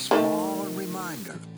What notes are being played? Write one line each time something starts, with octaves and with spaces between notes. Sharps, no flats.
D#3 A3